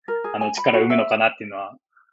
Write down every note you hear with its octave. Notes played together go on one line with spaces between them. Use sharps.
A#4
G#4
G#5
B5
F#4
E5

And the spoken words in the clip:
あの力を生むのかなっていうのは